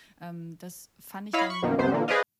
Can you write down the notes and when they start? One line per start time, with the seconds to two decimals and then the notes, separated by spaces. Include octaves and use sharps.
1.33 E4 C#5 D#5 F5 B5
1.46 B5 C#6
1.62 F#2 B2 D#3 A#3
1.78 C#2 F#2 C3 B3 C5
1.91 A#2 D3 E3 A#3
2.08 G#4 B4 C5 D5 D#5 F5